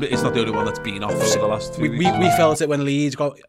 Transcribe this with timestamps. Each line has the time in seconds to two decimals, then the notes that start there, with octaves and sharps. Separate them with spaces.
0.12 D#3 G3 A#3 B4
0.53 A#4
0.60 B4
1.08 C#3 F3 A3 C5
1.20 C#5
1.31 C5
2.04 A2 E3 G#3 G5
2.14 F#5
2.24 F5
2.33 F#5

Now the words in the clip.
Been, it's not the only one that's been off over the last few we, weeks. We, we felt it when Leeds got.